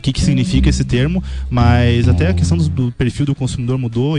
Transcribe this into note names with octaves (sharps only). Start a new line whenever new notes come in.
F#3
C2
F2
F2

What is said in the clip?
que que significa esse termo, mas até a questão do, do perfil do consumidor mudou.